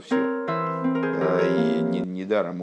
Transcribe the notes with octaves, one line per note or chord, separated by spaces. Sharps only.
C4 A#4 C#5
E3 C5 E5
C4
A#4
G#4 C5
C5
E3 G4 A#4
A#4 C#5
A#3